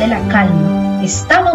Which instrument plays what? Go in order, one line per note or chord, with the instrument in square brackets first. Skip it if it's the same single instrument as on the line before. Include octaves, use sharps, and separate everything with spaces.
[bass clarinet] G3